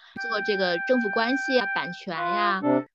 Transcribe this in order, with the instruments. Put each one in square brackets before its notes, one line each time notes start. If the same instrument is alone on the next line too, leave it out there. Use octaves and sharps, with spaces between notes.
[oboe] G5
[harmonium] F4 [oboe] B4
[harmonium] C3 D4 [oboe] A4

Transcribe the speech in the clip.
做这个政府关系啊、版权呀、